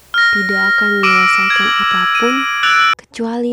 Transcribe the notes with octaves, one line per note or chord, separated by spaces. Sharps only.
F6 A#6
D6 E6 F6 D7 D#7
G#6 F#7
D#7
E6 F#6 A6 D7 F7